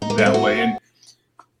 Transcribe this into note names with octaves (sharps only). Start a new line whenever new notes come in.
D#4
A#3
A3
C4
F#4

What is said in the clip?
that way, and